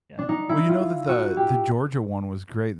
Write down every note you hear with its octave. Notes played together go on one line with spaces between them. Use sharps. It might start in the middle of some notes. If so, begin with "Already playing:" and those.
D4
D#4
E4
F4
F#4
G4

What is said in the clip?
Yeah. Well, you know that the the Georgia one was great.